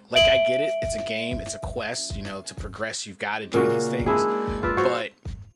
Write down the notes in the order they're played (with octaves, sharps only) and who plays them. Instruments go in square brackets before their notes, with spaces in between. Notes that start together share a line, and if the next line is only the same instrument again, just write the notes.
[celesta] E5 D7 F#7 G7
[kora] A#2 C#3 A#3 F#4
G#3 D4 E4 G#4
F4 B4 D5 E5
F#4 C5 C#5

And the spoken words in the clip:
Like I get it, it's a game, it's a quest, you know, to progress, you've got to do these things, but